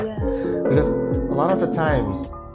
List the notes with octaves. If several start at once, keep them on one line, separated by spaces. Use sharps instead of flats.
C#4 A#4 C5
F3 A4
A3 B4 C#5
C3
C#4
F3
A3
C3
C#4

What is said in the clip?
Yes. Because a lot of the times,